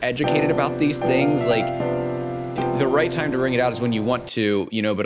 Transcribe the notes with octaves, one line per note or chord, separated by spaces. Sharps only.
C3 F3 B3 D4 G5
C3 F3 B3 D4 G5
F5
E5
G5
F5
C3 F3 B3 D4
C3 F3 B3 G5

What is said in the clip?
educated about these things. Like the right time to bring it out is when you want to, you know, but